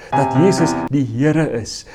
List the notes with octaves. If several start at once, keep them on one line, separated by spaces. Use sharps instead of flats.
C3 G#5
C3
E2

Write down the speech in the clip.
dat Jesus die Here is.